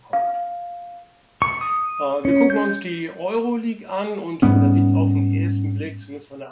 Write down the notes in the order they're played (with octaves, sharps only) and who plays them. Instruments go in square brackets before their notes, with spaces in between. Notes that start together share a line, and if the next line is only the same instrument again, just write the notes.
[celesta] F5
[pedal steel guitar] C#6
D#6
C#4
G6
[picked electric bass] G#2 G3 B3 C#4